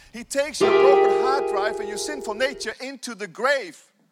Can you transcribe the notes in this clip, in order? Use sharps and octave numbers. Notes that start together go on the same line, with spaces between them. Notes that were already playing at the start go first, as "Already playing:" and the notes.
F4 G4 G#4 A#4 E5 G5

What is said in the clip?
He takes your broken hard drive and your sinful nature into the grave